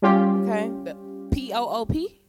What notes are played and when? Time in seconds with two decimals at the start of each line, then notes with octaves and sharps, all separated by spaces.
0.02 G3 C#4 F4 G4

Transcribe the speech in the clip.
Okay. The P O O P.